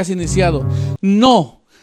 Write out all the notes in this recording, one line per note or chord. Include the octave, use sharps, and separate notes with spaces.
B1 C#3
G2 C#3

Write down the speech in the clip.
has iniciado. No,